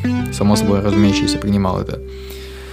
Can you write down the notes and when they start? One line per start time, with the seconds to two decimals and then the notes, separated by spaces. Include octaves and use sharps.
0.04 B3
0.54 A3
0.92 E4
1.04 D4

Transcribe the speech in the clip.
само собой разумеющееся принимал это.